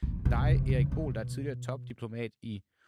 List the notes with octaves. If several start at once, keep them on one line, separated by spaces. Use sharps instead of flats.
A#2
B2
B2
C3
C#3
B2